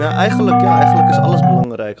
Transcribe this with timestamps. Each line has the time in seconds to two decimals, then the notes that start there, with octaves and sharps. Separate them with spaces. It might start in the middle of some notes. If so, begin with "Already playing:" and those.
Already playing: A#2
0.11 F#3
0.30 B3
0.51 A#2 F#5
0.66 A#2 G#5
0.77 G5
0.82 F#5
0.92 F#3 G5
1.12 C#3
1.33 F3
1.43 F#5